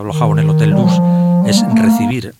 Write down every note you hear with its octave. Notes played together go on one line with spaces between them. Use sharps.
D#3
G3
F3
G3
A#3
A3
A#3